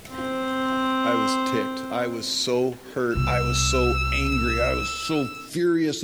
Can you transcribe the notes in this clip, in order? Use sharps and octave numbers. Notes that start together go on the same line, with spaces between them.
C4 C5
C2 B2 E6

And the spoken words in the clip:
I was ticked. I was so hurt. I was so angry. I was so furious